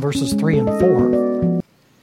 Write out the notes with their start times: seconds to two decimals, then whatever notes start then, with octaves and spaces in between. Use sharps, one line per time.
0.15 C#4
0.32 G#3
0.53 A4
0.67 D#5
0.80 F#4
0.99 B3
1.13 D5
1.42 F3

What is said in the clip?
verses 3 and 4.